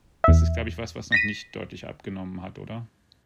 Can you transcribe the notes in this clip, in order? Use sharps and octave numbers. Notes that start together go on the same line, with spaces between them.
E2 E5
A#6 B6 D#7